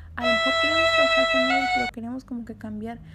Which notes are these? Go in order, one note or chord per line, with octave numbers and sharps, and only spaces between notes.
E5
F#5